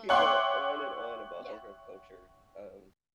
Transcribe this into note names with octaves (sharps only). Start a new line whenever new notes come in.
C#5 E5 F#5 G5 C6 D6